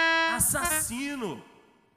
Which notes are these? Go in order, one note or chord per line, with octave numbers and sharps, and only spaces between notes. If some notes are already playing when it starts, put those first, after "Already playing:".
Already playing: E4
F4
D#4